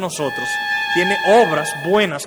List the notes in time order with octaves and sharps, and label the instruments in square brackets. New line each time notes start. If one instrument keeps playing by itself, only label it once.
[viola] G#5 A5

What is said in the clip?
nosotros tiene obras buenas